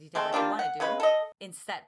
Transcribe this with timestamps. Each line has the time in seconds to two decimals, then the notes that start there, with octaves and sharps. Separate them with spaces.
0.15 G#3 A3 C4
0.32 G3 A#3 D4 F4
0.59 F#5
0.80 C#3 G#3 B4
1.00 A4 D#5